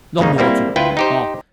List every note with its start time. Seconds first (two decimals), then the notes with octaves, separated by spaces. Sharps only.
0.19 D#2 G#2 C#3 A#3 D#4
0.38 G3 A#3 C4 E4
0.76 D2 E4 F4 B4 G5
0.97 D#4 G4 C5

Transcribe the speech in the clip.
拢无主，好，